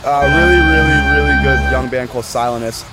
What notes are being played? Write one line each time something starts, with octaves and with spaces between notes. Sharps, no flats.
C#2 G5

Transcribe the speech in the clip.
Uh, really, really, really good young band called Silenus.